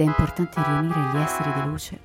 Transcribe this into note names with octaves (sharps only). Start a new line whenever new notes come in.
G#4 B4 E5 C6
F5
E4 G4 B4 G#5
G4 G#4
C4 E4 F#4 G#5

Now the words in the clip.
è importante riunire gli esseri di luce